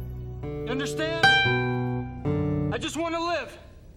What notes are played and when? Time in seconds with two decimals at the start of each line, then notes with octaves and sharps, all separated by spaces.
0.43 D3
1.23 D2 G5
1.45 B2
2.25 F#2 D3